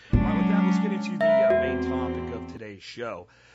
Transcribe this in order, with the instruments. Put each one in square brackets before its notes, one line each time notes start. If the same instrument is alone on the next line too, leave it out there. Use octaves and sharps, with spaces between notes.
[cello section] F#3 C#4 D4 [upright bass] G#3
[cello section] A#4 B4 [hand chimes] E5
[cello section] E2 C4 [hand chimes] F#4